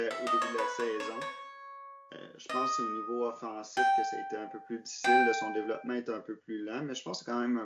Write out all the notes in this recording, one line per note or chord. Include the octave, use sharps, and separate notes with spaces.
E5
D#5
C#5
B4
C#5
C#5
C#5
D#5
G5
G5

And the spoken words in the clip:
au début de la saison. Je pense que c'est au niveau offensif que ça a été un peu plus difficile. Son développement est un peu plus lent, mais je pense que c'est quand même un